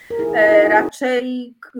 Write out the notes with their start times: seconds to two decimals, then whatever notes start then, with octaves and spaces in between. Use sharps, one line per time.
0.10 A#4
0.19 E4 G#4
0.42 G#4
0.48 D#4 F#4
0.72 C#4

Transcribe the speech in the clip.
E, raczej